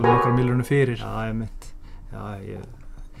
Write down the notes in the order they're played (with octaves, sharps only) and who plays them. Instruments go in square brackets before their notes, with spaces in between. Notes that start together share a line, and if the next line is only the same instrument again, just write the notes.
[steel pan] F#4 G4 A#4 B4 G#5 A#5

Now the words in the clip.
alveg nokkra miljónir fyrir Já, ég mitt Já, ég